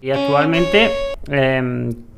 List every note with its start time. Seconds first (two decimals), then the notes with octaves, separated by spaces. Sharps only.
0.14 C#4
0.54 C#5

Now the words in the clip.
Y actualmente, em,